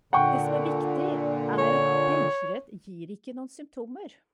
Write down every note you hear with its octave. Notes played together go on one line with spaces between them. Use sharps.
A#2 D3 F#5 G5 C#6
C#5